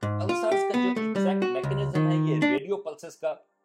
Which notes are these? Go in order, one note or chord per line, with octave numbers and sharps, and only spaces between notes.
G#2
F4
G4
B3
A3
G3
F#4
C#2
D#3
D4